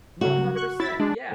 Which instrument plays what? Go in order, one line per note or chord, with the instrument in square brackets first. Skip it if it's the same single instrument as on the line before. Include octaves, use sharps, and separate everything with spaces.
[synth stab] C#3 F#3 G3 [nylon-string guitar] F#4
[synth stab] C#6 F#6
[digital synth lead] E4 [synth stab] A6 B6
[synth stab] G#3 [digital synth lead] D4